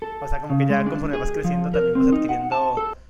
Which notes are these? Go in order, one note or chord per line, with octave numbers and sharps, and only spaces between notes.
A4
C#3
G#3
D4
G#4
F3
A#4
C4
D#4
F#5
A5
A4